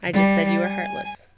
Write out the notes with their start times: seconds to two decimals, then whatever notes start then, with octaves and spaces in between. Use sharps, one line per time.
0.13 G3
0.64 G#5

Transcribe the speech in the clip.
I just said you were heartless.